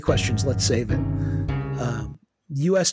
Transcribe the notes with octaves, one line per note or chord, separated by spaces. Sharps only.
G#1 F#2
G1 C3 D#3 C#4
C2 C#3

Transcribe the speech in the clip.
questions, let's save it. Um, U.S.